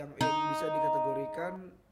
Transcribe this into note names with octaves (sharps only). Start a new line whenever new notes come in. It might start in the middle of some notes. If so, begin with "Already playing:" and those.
D#4